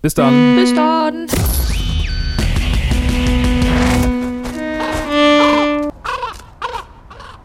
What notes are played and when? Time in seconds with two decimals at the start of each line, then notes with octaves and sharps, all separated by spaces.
0.19 B3
2.91 B3
4.54 D#4
5.08 D4